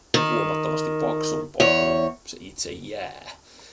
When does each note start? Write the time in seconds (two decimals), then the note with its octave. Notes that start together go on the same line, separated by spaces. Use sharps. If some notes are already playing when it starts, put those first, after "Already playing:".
0.14 D#3
1.60 E2 C#5